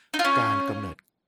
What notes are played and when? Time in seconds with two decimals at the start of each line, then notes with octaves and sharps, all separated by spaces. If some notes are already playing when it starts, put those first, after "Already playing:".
0.14 D#4
0.19 F4
0.25 C#4